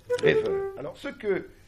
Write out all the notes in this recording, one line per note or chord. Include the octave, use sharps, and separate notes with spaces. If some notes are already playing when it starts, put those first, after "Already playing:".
B4
A4
A4
G4